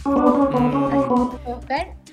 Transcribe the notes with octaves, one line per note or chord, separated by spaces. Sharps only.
C#4
B3 D4
C#4
B3
C#4
C#4
B3